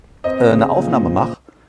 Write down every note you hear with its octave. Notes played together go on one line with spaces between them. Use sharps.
C4 D#5
C#3
A#2
A#2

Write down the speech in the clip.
äh, eine Aufnahme mache,